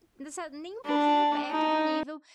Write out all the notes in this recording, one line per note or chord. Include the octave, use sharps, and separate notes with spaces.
D4
D#4